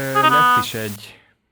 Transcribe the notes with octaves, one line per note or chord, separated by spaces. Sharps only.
G#4
D#4
B3